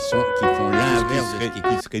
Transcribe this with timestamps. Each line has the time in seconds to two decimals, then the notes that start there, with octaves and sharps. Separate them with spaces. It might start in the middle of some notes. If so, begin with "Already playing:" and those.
Already playing: C#5
0.12 B4
0.43 F#4
0.73 F4
1.64 F#4